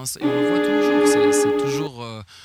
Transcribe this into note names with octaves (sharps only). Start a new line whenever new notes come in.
D4 G#4